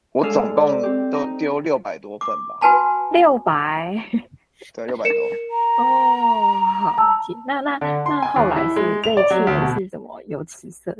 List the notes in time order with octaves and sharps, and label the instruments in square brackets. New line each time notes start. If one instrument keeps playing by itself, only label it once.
[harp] G#3 D4 G#4 A4 F5
D5
C4 G4
D#4
[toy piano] D6
F#4 B4 G#5 A5 B5
[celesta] A#4 C#7 E7
[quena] A#5
[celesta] A5 E6
[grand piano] D3
C6
G#5
D#2
E4
G#3
F7
D5
F#3
D2
B2